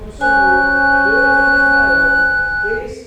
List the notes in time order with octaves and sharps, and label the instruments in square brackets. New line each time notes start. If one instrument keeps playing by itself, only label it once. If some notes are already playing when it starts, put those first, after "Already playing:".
[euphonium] C#4 [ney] C5 [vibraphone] G#5 [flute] F#6